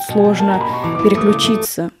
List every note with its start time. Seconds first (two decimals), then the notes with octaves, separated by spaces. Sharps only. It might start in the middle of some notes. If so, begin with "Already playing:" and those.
Already playing: G5
0.09 B2
0.17 G#5
0.24 G3
0.38 A#3 A5
0.50 B2 A#5
0.61 B5
0.69 B2 C#6
0.83 E3 D6
0.95 D6
0.99 E3
1.06 D6
1.14 A3 D#6
1.29 C#3 D6
1.44 A3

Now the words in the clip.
сложно переключиться.